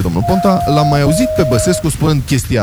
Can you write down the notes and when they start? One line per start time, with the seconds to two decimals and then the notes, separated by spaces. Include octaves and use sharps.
0.22 F5
1.05 D#5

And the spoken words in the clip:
domnul Ponta, l-am mai auzit pe Băsescu spunând chestia